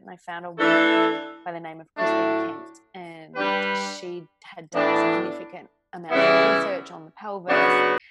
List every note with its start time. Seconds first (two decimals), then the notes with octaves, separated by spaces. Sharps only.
0.59 E3 A3 D4 A4
1.97 A2 F#3 A3 D4
3.34 G3 D4 G4 B4
4.72 A2 E3 B3 D4
6.10 C#3 E3 G3 B3 E4
7.48 C#3 F#3 B3 D4 F#4